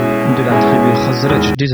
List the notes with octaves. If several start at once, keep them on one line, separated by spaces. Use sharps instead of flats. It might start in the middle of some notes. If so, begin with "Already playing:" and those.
Already playing: B2 G#3 C#4 E4
B2 G#3 C#4 E4
E2 D#3 G#3